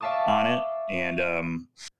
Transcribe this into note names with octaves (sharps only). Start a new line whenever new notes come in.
D5 E5 F5 A5 C#6 D#6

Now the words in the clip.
on it. And um,